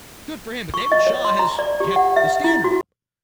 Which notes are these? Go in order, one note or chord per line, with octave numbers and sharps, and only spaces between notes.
C#6
D#5
C#5
C6
A#5
D5
G4
F#5
E5
E4
F#4